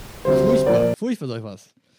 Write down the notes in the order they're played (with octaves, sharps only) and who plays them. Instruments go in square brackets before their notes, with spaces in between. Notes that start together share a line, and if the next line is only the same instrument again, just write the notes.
[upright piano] D2 C3 G3 C5
C5
A#2 F3 A#3 A#4 D5